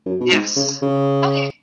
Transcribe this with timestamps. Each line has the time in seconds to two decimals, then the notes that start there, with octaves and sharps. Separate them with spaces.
0.06 F#2
0.21 B2
0.32 G#2
0.56 C#3
0.82 C#3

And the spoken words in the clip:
Yes. Okay,